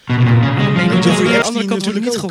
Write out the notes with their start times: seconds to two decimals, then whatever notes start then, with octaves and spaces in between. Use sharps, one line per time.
0.10 B2
0.20 B2
0.26 A#2
0.43 C#3
0.59 G#3
0.76 F3
0.92 F#3
1.09 G#3
1.26 A#3